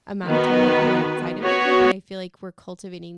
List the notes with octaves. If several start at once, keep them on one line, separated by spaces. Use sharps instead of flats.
D#3 B3 F#4 B4
B3 F#4 C#5